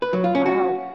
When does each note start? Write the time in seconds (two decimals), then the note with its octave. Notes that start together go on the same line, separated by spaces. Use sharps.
0.02 B4
0.13 F#3
0.24 F4
0.35 C#4
0.46 F#4